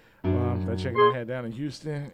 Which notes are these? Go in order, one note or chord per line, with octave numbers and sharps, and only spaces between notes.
F#2 F#3 D4
G#4 C6